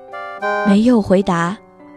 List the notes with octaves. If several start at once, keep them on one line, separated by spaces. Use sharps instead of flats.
D5 F5
G#3 G5